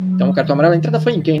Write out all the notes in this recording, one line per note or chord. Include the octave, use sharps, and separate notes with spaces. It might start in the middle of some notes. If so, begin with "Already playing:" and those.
Already playing: F#3
D#3
D#3